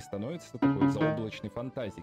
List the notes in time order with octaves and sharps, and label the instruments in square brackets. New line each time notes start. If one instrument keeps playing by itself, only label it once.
[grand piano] C#3
C#3
D#3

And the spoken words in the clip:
становится такой вот заоблачной фантазией.